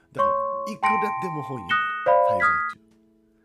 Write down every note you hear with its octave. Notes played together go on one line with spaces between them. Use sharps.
C#5 C6 C#6
G5 A5 C6 A#6 C#7 D7
D#6 F#6 A#6 C#7 E7 G7
C5 D5 F5 B5
D#6 F6 G#6 B6